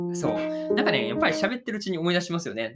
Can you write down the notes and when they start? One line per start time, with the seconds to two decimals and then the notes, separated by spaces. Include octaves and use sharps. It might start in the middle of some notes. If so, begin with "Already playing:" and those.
Already playing: F3
0.24 D#4
0.70 G#3
1.15 D#4